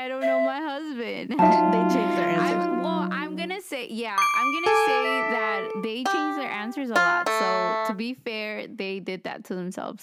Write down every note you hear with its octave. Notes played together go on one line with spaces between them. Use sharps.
E5
F#3 D#4 F4 E5 A5
D6 D7
A4 G#5
E5
G4
F4
A3